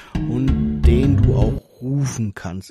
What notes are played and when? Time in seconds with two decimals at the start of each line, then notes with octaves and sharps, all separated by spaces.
0.15 D#3
0.48 D2
0.83 D2
1.03 G2
1.23 C3
1.42 C#3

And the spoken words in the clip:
und den du auch rufen kannst.